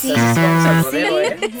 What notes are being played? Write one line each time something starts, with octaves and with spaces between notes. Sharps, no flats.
A#2
E3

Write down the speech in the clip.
Sí. Así sí vamos al rodeo, ¿eh?